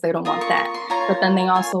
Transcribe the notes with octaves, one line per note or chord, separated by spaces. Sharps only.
F4 A#4 D#6
C#6
C#6
C6
F4 A#4 C#5 A#5
F4 A#4 C#5 G#5